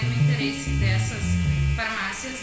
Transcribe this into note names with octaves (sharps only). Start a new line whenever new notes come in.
B2
D3
C#4
C#2
A2
F#1
F2
D2
C#2